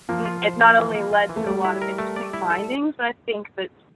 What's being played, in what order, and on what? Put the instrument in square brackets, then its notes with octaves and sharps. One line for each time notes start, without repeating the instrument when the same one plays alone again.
[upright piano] F3 [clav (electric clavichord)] A#3
[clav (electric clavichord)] F4
C5
A#3
E3
A#3
F4
E3
[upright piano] A3
[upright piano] G3 [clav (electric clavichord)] D5
[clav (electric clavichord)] E4
A#4
A3
D5
E4
A4